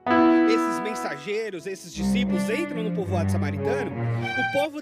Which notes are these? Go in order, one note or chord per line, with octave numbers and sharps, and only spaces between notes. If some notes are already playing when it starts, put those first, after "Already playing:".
B3 E4
C2
D4
F3
G2
C#3
A#2
G5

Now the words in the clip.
esses mensageiros, esses discípulos entram no povoado samaritano, o povo